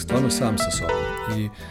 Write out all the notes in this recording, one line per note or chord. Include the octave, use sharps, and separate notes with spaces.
G3 A#3 A#4
E5
G4 A4 B4 A#5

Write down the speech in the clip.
stvarno sam sa sobom. I